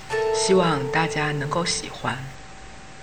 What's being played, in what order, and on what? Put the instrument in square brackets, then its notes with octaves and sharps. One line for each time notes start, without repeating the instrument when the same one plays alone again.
[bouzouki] A4 A#4 E5 A5